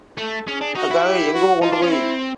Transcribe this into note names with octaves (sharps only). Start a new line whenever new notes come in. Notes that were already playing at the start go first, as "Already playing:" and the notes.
A3 A4
C#4 G#4
D4
D#4 F#4
E4
G4
F#4
D#4 F4
D4
C#4
C4 E4